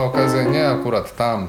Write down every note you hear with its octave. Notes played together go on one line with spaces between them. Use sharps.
C4 D#4 A4
C#4 F4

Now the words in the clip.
okazję nie akurat tam,